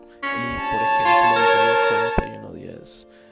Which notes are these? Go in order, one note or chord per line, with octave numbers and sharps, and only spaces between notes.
C#4
C#5 A5
F4
A#4